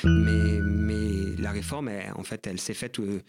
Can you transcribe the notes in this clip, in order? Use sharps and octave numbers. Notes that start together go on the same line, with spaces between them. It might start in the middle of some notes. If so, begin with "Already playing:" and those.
E2 E3 F#6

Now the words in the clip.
Mais, mais la réforme, en fait, elle s'est faite